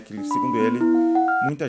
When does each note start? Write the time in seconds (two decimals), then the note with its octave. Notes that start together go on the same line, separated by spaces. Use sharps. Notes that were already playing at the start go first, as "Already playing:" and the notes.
0.17 D4
0.31 B5
0.60 B3
0.81 E4
0.95 F5
1.15 F#5
1.28 F6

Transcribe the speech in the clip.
Que segundo ele, muita